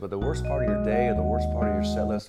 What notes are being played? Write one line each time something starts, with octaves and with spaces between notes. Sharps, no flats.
B1 F#4
D#5
G#3 D#5
F#5
D#2
G#3